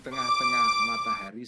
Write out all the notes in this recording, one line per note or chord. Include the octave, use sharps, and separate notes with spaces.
D6